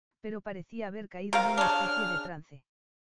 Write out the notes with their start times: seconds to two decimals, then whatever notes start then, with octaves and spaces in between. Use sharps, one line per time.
1.33 C3 A#4 F5
1.58 C#3 D4 F6